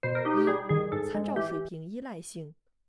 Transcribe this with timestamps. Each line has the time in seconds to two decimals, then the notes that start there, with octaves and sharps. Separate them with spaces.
0.03 B2 C5
0.15 A#4
0.25 D#4 G4
0.37 G4
0.47 G3 G#4
0.69 D#3 G#4
0.92 G#2 A4
1.15 G#3
1.36 E3 G4